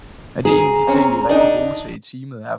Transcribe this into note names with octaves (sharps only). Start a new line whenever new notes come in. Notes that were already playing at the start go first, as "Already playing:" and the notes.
G#4 A#5
C4 C#4
D4 D#4